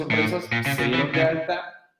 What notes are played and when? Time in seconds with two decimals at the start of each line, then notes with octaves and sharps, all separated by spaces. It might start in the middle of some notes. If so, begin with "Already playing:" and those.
0.11 A2
0.52 A#2
0.66 C#3
0.79 C#3
0.94 E3
1.15 C#3